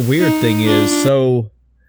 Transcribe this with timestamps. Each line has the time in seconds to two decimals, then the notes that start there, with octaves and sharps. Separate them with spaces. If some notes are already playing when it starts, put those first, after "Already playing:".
0.19 D#4
0.65 D4 F4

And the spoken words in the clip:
weird thing is so,